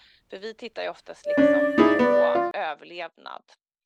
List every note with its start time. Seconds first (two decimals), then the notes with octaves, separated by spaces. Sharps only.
1.25 D5
1.37 C#4 D4
1.78 D#4 E4 G#4
1.99 B3
2.35 F4